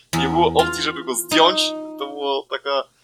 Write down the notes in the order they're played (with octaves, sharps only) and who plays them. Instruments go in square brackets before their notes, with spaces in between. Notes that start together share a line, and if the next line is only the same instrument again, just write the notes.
[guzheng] E2
F4
D#4